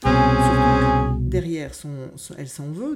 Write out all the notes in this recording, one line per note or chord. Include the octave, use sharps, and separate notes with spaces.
C2 B2 C4 C#4 G#4